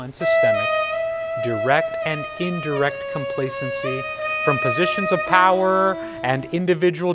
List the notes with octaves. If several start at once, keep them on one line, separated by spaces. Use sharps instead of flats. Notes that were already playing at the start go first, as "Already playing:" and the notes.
E5
D#5
E5
D#5
D#5
C#5
C#5
D#5
D#5
E4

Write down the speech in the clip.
and systemic, direct and indirect complacency from positions of power and individual